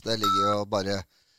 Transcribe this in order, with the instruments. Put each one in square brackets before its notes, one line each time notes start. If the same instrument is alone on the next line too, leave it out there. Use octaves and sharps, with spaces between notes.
[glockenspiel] E6